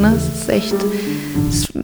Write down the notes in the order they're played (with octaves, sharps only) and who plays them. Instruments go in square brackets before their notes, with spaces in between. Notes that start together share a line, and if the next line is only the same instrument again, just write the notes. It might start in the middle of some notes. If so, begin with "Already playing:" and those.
Already playing: [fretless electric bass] D#2 C#3 E3
[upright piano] A3
A3
G3
G#3
D3
[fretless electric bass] A1 G2 D#3 F#3 [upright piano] D3